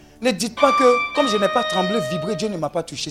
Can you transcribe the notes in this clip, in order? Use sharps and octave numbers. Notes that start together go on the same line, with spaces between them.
D6
D#5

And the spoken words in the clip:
Ne dites pas que, comme je n'ai pas tremblé, vibré, Dieu ne m'a pas touché.